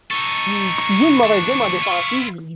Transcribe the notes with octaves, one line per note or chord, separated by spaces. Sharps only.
D#4 A4 C#6
D#2 D4
E4 F4